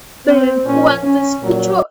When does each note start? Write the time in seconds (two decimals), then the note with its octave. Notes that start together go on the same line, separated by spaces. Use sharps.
0.26 C4
0.65 A#2 F3 C#4
1.03 C#4
1.42 A#2 F3 F#3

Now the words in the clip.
pero en cuanto escucho